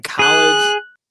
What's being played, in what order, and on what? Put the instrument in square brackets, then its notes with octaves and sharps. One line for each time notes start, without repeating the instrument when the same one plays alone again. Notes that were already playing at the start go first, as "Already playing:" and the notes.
[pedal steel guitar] G#4 [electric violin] F#6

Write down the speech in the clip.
college